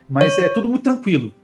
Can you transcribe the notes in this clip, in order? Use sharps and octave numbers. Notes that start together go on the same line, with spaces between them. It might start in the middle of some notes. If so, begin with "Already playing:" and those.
C#5